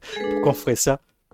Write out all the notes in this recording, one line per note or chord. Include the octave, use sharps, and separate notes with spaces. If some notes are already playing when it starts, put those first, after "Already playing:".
G#3 D4 G#4 A4 B4